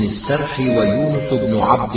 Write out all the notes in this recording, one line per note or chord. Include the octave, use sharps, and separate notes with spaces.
B5
D#5
C5